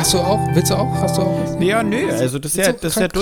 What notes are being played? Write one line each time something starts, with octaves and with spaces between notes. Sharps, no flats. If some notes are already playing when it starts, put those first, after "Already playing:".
E2 C3 E3 G5
A5
G5
F5
F2 E3 D5
E4
D4
A2 F3 E4
E4
E4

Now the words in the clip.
hast du auch? Willst du auch? Hast du auch was? Ja, nö, also das ist ja, Willst du das ist ja durch.